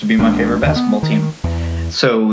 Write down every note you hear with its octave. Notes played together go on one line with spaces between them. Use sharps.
A1 G#3 A#3 D4
D#2 D3
B3
D#3
E2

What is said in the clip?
to be my favorite basketball team. So